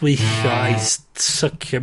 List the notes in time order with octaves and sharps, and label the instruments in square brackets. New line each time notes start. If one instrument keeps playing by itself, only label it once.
[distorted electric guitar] A2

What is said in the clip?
dweithio a'i sycio